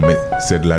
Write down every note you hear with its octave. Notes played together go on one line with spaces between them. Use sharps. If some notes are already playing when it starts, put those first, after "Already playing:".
C#5
F#5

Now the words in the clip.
mais c'est de la